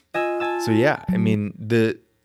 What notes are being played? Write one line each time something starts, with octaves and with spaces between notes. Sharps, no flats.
F4 D#5 G#5 E6
G#5 A5 E6
F#3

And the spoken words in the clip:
so yeah i mean the